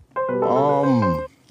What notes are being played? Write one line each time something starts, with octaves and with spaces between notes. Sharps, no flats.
C5
B2 G3 B4
A4
A4
B4
C5
C5